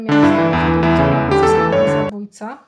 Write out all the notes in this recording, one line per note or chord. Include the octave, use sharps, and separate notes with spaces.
D3 D4
G2 E4
E3
E2
E3
E2 E4
C#3 E3
E2
D3 G4
E2 A4
E3
G2 C#5
D3